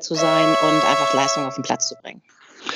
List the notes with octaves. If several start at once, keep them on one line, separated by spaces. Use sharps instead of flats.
C#5 E5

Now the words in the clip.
zu sein und einfach Leistung auf den Platz zu bringen.